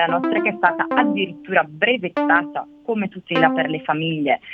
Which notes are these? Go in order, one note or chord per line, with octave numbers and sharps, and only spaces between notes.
C4
E4
F4
E4
C4
D4
D4
C4